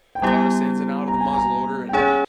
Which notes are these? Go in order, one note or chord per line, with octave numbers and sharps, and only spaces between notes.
G5
G3 B3 E4 G4 G#5
A#5
G#5
A#5
G5
C#4 G#4 C#5 G#5